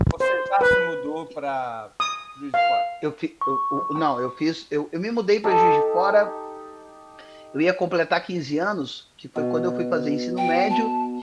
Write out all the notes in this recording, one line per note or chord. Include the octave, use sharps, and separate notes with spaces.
C5
B4
D#6
F5
C#6
D#4 G4 A4
B2
G5
A5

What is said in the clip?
Você já se mudou para Juiz de Fora? Eu, eu, eu, não, eu fiz. Eu, eu me mudei para Juiz de Fora. Eu ia completar 15 anos, que foi quando eu fui fazer ensino médio